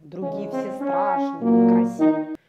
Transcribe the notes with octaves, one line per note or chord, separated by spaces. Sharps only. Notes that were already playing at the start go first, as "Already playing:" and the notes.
C#3 E3 G#3 C#4
C4
C#4
A#2 F#3 A#3
D#3 D#4